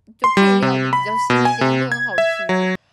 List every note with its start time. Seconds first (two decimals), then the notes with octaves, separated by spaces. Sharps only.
0.24 C6
0.37 G3
0.62 C3
0.93 B5
1.30 B2
1.45 G#5
1.61 C3
1.92 G#6
2.18 E5
2.49 F#3